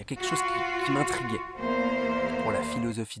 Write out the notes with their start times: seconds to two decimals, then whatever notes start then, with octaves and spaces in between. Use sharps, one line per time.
0.18 F4 F#4
1.58 E2 A#3 C5